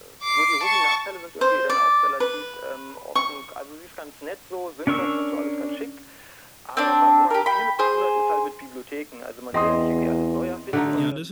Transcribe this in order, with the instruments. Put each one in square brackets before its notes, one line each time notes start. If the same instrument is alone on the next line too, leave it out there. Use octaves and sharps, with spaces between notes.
[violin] D6 C7
A5 C#6
[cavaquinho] C5
D5
B4
C#6
[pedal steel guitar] C#4 D4 A#4 C#6 E6
[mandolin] C4 D4
G4 A#4
G5 B5
G#4 C5
[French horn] E2 [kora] C4 [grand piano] D#5 C6 D#6
[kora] D3 A3 D#4